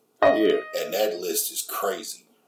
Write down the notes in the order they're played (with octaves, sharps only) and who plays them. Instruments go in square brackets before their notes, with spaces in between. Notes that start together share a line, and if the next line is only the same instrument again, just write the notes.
[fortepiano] D#5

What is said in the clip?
them, Oh yeah, and that list is crazy.